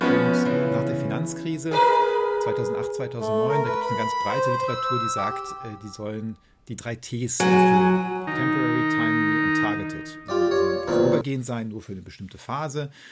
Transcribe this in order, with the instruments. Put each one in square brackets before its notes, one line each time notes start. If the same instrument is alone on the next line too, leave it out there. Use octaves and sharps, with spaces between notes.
[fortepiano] F3 B3 C#4 [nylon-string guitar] C#5
[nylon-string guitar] C#3 E3
[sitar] G#4 A#4 B4
[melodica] A3
A#4
B4
B5
C5
C5
E6
G4
[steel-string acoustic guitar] F#3 [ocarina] G#5
[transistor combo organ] D#3 D#4
[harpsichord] F4 G4 D5
C#5
E2 A#2 D#3 C4